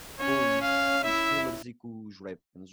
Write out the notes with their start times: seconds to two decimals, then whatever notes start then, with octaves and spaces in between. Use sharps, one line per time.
0.20 C#4 C#5
0.62 F5
1.04 E4 E5